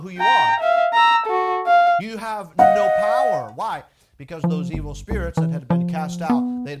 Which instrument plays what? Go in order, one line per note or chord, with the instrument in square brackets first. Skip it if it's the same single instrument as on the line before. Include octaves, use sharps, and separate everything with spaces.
[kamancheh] G5 A#5
E5 F5
A#5 E6
F#4 A4
F5
[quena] D#5 [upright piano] F5 F#5
[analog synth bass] F3
G1
C2
E3
F3
B3